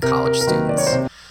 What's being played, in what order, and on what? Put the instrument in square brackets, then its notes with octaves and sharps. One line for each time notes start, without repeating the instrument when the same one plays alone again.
[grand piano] C3 A#4
A#4
A#4
D#3 F#3 A#3 B4
D5
C#5
C5
C3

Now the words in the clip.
college students.